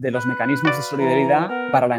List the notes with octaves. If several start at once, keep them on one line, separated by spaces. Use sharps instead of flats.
B4 F#6
F#4 D5 F5
E3 A#5
B3 A#4 F#5